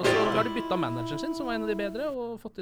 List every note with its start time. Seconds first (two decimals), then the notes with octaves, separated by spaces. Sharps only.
0.04 E4 F4 G4 D5 D#5